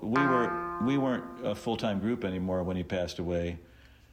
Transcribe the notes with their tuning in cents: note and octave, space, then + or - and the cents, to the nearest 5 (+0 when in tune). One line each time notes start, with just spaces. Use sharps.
F3 -15